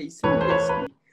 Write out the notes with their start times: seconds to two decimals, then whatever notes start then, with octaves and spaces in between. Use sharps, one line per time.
0.23 A2 E3 B4 C#5
0.41 C5
0.50 B4 C#5
0.69 B4